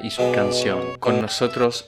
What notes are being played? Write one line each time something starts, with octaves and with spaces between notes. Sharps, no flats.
B2 G#3 B3
B2